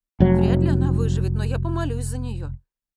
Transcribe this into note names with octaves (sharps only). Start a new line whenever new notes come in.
F1 F#3